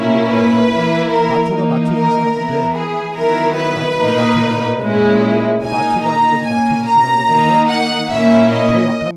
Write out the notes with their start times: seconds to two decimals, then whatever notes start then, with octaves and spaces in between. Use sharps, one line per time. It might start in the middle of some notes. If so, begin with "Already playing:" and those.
Already playing: A#2 A#3 C#4 E4
0.27 B4
0.69 E3 A#3 E4
1.10 A#4
1.51 E3 A#3 D#4
1.92 A#4
2.34 E3 B3 E4
2.74 G#4
3.15 D#3 F#3 B3 E4 A#4
3.57 B4
3.98 A#2 A#3 D#4
4.80 A#2 G#3 C#4 E4
5.62 A#2 A#3 D#4 G#5
6.03 A#5
6.44 A#2 A#3 C#4 G#5
6.86 A#5
7.27 D#3 A#3 D#4
7.68 F#5
8.09 A#2 A#3 C#4 E4 E5
8.50 D#5